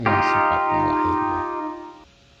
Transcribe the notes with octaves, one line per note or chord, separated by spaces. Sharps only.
D#4 F4 G4